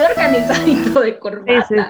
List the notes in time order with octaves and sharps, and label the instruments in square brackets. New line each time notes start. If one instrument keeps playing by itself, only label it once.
[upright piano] E2 [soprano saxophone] E5
[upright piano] E3 B3 E4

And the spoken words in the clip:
organizadito de corbata.